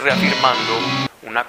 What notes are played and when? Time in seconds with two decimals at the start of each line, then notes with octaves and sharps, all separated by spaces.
0.11 F#3 A3
0.25 B4 D#5
0.54 E4 F#4
0.80 C3 C#4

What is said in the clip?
reafirmando una